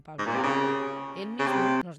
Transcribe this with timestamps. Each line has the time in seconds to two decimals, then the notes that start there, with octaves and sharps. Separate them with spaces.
0.18 G#2
0.26 A#2
0.35 C3
0.43 C#3
1.39 C#3
1.46 C3